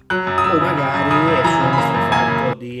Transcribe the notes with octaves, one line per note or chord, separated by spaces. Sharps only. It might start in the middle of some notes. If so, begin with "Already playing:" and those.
F#3 F#6
F#2
D#6
F#2 E6
C#3
C#3
F#2
C#3 D#6
F#2
E3 A#5
C#3
B5
A#3 A#5
F#2
A#3 G#5
C#3